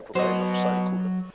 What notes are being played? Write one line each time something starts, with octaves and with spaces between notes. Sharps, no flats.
B2 F#3 F#4 C5 D#5